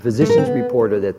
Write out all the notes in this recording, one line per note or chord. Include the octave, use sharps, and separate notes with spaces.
A3
A#4
C4
B3